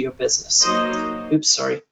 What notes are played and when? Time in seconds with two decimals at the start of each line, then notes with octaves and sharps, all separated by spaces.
0.62 F#3 A#3 D#4 C5 D#5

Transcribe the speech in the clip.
your business? Oops sorry